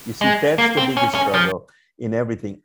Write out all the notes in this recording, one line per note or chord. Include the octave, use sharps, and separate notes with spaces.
G#3
A#3
C4
C#4
C#4
F3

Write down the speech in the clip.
You see, that's the biggest struggle in everything.